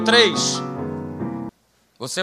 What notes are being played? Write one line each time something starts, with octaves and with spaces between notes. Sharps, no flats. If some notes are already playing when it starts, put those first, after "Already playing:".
Already playing: A2 F3 A3
C#6 D#6
C#3 F#3 B3 C#6 D#6
D6 E6
F#2 D#3 G#3 B3
C3 E3 G3 A#3